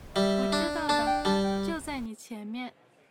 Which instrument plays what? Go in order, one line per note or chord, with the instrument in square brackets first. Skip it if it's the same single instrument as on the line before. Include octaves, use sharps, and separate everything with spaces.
[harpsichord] G3 [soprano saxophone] E5
[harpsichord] D4
[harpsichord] D4 [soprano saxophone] A5
[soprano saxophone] G5
[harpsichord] G3 [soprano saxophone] A5
[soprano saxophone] G5